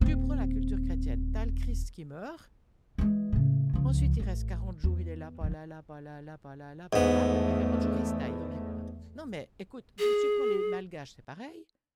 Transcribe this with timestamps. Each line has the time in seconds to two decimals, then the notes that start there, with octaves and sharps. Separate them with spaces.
0.01 D#1 C4
2.98 E3 G#3
3.32 A2 C#3
3.73 C#2 F3
4.20 A1
4.84 E2
5.41 G1 F3
6.93 E2 G#2 A3 B3
9.99 G#4